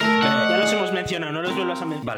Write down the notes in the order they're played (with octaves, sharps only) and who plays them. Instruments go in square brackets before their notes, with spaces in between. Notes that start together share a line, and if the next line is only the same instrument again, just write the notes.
[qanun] A3 A4 [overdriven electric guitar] A#4
[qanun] D5 D#5 [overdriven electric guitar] F#5
[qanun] G#4
C4 A#4